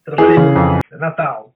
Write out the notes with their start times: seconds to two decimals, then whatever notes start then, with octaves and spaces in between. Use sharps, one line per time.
0.18 E3 G#4
0.37 C#3
0.56 F2